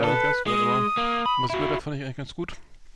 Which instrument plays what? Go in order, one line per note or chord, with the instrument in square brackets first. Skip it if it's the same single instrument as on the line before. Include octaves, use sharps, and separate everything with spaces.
[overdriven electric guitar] A4 [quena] B4
[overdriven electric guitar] G#3 [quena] D#6
[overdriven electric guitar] A#3
B5
E4 F#4